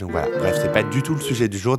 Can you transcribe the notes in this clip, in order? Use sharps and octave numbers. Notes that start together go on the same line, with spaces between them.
G3
G#4
F3 A#4
D3 C5
D#3 D5
D3
D3
G#4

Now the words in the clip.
Donc voilà. Bref, c'est pas du tout le sujet du jour.